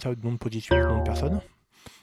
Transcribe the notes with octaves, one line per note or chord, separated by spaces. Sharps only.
D#2 F4 C#5